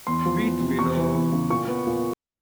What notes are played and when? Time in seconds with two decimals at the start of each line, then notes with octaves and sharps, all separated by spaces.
0.07 E2 C6
0.26 F3
0.42 E2
0.61 C3
0.79 E2 C#6
0.97 E3
1.15 E2
1.32 C#3
1.50 A#2 C#6
1.68 B3
1.87 A#2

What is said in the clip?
בתפילו.